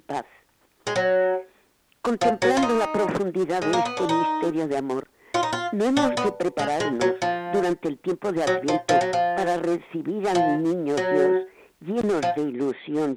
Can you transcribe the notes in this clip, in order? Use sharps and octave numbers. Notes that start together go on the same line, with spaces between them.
G#3
F#3
F3
F#3
F4
D#4
G#3
A#3
B3
D4
D#4
F4
D#4
F4
D4
B3
G#3
G#3
F#3
F3
F#3
F3
F3
F#3
F3
F3
F#3
F3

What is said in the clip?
paz. Contemplando la profundidad de este misterio de amor, no hemos de prepararnos durante el tiempo de Adviento para recibir al niño Dios llenos de ilusión